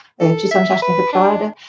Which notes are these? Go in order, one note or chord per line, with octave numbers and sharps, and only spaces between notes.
A4
E5
B4
D4